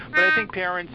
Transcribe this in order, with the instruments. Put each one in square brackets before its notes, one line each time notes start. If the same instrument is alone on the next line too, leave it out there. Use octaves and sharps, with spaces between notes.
[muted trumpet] D#4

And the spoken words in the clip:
But I think parents,